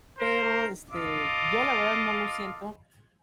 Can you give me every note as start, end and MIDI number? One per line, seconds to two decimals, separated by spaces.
0.19 0.68 70
0.19 0.68 72
0.91 2.68 65
0.91 2.68 69
0.91 2.68 75
0.91 2.68 77
0.91 2.68 86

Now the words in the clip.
pero este, yo la verdad no lo siento